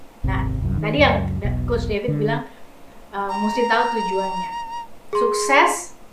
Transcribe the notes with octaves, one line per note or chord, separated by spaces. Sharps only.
D#1 G#1 C3
F1 C2 F#2
D#3
C#2 F#2
E1 B1 B2
D3
A#5
G#4 C6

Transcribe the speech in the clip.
nah tadi yang coach David bilang uh, mesti tahu tujuannya sukses